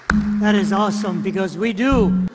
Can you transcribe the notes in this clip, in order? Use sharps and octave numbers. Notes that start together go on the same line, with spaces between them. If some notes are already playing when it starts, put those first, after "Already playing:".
G#3
F#3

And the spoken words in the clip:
that is awesome because we do